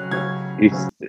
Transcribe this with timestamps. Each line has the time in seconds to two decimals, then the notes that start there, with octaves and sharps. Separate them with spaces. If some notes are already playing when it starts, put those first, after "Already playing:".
Already playing: C#3 F#3 C#4 F#6
0.11 C#3 F#3 C#4 G#6
0.72 C#3 F#3 C#4